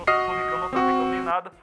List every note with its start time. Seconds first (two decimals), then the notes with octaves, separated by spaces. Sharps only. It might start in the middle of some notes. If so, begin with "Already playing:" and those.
0.07 F#4 D#5 D#6 F6 C7
0.73 C4 F#4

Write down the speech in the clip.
fornicando, não tá pecando nem nada.